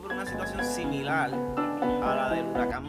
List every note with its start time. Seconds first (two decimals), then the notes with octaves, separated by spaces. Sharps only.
0.10 B3 G#6
0.27 A6
0.34 G#3
0.42 G#6
0.59 B3 G#6
0.84 C#3
1.08 C#3
1.33 B3
1.57 D4 E6
1.82 B3
2.06 G#3
2.31 E3
2.55 B3